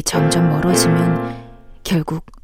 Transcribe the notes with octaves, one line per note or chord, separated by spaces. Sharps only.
A#2 A3 C4 F4
A#2 A3 C4 F4